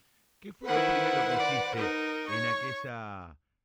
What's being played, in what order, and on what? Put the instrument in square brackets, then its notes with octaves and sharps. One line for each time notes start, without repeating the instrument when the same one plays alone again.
[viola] D#3 E4 [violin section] B4 C5 F#5
[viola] D5
D#4 A#4
[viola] C#5 [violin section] C#6